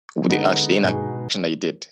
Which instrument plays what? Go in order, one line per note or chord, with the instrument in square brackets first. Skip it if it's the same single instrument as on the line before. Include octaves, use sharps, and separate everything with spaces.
[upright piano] D3 G#3 B3 D#4
B2 G#3 D#4 G#4 B4